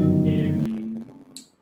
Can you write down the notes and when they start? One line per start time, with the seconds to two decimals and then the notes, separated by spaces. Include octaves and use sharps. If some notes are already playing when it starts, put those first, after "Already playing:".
Already playing: G1 F#2 D#3